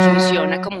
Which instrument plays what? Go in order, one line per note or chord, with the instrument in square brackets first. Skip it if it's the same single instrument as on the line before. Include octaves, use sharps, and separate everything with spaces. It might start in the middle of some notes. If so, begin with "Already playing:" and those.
Already playing: [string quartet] F#3